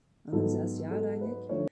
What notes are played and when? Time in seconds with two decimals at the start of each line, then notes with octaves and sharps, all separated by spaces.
0.32 G#2 F#3 B3 A4
0.91 A4
1.21 B4
1.49 D3 F3 A3 F4 C#5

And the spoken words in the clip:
aan een zes jaar, denk ik.